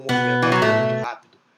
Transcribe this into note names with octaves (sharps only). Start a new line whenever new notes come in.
B2 B3
E3
F#3
A2 A3
B2